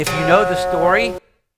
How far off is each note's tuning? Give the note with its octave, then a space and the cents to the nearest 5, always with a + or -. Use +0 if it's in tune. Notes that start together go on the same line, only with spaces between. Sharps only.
F#3 -30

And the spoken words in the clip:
if you know the story,